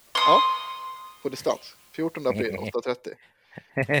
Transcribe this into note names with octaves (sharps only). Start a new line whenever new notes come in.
C6 D#6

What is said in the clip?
ja, på distans. 14 april 8.30.